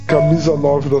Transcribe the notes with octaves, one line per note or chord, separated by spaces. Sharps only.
D#3 E5
A3
D#3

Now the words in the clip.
camisa 9 da